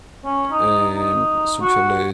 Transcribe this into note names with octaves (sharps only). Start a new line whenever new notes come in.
C#4
D#4
D#4
F#4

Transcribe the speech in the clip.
אה, סוג של אה,